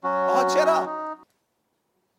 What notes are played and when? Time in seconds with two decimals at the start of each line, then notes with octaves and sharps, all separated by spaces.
0.04 F#3 C#4 F#4
0.86 D#4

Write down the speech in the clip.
آها چرا؟